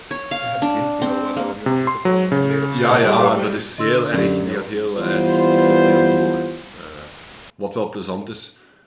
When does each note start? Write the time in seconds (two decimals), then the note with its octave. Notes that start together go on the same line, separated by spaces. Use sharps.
0.11 C#5
0.31 F5
0.62 D4
1.02 C4
1.37 A#3
1.66 C3
1.87 C6
2.05 F#3
2.32 C#3
3.06 G3
3.78 D3 D#5 C6 E6
4.13 F#2 G4 D5
4.97 E3 G3 B3 F4 C5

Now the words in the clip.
Ja, hij begint nu al, waar dat we nu al zitten, al, al meer op ja, ja, dat is heel erg. Die Ja. gaat heel erg, die flipt heel door. Eh, wat wel plezant is.